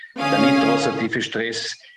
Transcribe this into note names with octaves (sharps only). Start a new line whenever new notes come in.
D3 C#4 F5 G#5 D#6 F6